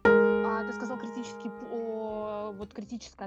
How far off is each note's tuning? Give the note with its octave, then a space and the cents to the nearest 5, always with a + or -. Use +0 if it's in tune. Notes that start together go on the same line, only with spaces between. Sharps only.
G#3 +0 A#4 +0